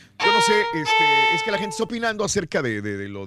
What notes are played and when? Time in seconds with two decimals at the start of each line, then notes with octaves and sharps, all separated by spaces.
0.20 A#4
0.85 A4